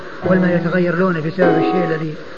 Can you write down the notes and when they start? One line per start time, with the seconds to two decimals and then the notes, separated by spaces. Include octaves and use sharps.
0.22 E3 F#3
1.42 C4 D#4 E4 F#4 G#4 A#4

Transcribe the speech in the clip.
والماء يتغير لونه بسبب الشيء الذي